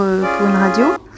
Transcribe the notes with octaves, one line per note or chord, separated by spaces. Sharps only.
C#4 F4 G#4 D5
E5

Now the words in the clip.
euh, une radio.